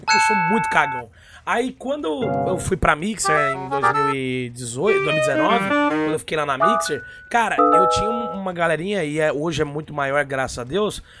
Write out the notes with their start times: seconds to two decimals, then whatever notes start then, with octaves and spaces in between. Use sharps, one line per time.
0.08 A5 E6 F#6 G#6 C#7 E7
2.21 G1 G2 C3 B3 C#4 F5
3.24 G4
3.36 E5
3.54 F#3
3.70 C#4
3.82 G4 G#4 A#4 D5
3.94 A4 E6
4.87 G4
5.10 D#5
5.34 D#4
5.49 G3
5.71 D4
5.89 D#3
6.60 E5 G#5 D6 D#6 F#6
6.86 F#6
7.58 D4 A4 B4 F5 D#6 E6
7.72 B4 D#5 G#5 E6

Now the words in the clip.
porque eu sou muito cagão. Aí quando eu fui pra Mixer em 2018, 2019, quando eu fiquei lá na Mixer, cara, eu tinha uma galerinha, e é, hoje é muito maior, graças a Deus,